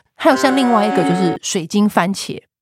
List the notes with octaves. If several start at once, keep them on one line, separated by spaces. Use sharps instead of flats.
C3 C6
F#3 D5
C#4
A4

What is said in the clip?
还有像另外一个就是水晶番茄。